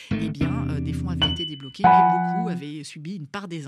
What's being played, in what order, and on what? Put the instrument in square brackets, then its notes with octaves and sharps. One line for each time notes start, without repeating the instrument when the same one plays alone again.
[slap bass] G#1 D#3 A3
E2 C3 D4
[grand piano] F#7
[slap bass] F3 [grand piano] F#5 G#5 B5